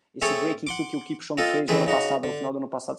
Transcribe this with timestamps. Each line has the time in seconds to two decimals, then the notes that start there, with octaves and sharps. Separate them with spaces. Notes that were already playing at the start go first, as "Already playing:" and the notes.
0.22 A3 C4 C#4 G#4 A4 C#5
0.67 F#5 C6 D6
1.37 C4 F4 A4 D#5
1.68 D#3 E3 A3 C4 G#4 B4
1.86 C#3 D#4 F#4
2.23 D3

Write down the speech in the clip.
Esse breaking two que o Kipchoge fez o ano passado, no final do ano passado,